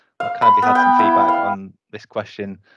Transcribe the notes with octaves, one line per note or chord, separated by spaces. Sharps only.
F5
B5
B3
G5
E4
F5